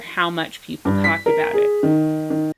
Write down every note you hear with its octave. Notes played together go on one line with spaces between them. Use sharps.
G2
B6
A#4
G#4
D#3
D#3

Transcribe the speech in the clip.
how much people talked about it.